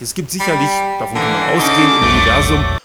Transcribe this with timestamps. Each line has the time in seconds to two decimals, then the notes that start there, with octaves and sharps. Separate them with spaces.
0.40 G3
1.15 D3 E3 A#3
1.59 C#3 C#4 D#4 D6
2.01 E1 A#1 F#3 G3 A3